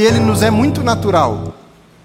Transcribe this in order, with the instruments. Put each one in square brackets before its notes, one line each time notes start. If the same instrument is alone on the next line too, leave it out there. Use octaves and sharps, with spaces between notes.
[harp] E1 G2 A3 C#7